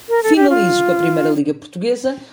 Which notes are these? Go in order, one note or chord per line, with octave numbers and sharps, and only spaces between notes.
A#4
A4
G4
F4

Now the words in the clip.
Finalizo com a Primeira Liga Portuguesa,